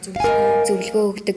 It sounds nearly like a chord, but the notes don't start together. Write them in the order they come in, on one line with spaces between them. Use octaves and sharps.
F5 G#5 A#4 D#5